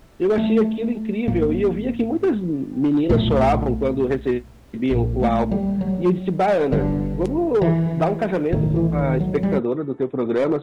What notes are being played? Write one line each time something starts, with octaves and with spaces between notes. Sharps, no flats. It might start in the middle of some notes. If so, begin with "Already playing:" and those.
A3
A1 A2 A#3
B1 A#2 A3
A#1 A#2
A3
G3
F#3
G1 G2 D3
E3
B1 A2 D#3
E3
D#3
F#3
G3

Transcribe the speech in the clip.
Eu achei aquilo incrível e eu via que muitas meninas choravam quando recebiam o álbum. E eu disse, Baiana, vamos dar um casamento para uma espectadora do teu programa.